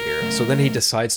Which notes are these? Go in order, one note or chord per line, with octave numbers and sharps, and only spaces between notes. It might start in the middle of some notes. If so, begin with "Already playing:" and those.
Already playing: A#4
C#3 F#3 A3 C#4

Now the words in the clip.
here. So then he decides